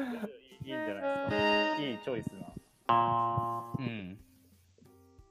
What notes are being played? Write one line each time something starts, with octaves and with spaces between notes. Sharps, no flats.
D#4
C#4
G#3 D#4 A#5
A#2